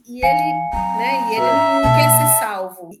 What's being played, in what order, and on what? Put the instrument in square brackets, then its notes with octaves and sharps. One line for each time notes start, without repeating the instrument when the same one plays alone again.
[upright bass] E3 [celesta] F5 G#5 C#7
[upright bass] F#3 C4 [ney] A#5
[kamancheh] E5
[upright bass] B2 A#3 [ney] A5